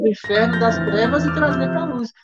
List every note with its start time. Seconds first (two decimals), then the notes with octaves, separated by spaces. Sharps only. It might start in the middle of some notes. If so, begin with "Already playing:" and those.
0.24 A#6
0.35 F2 F6 A6
0.53 G6 A#6
0.70 E3 A3 C4 F6 A6
0.87 F6 A6
1.04 E2 E6 G6
1.27 D6 F6
1.40 C3 F3 C4
1.51 E6 G6